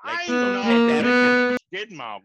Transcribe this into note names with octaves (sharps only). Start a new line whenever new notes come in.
B3
A#3
B3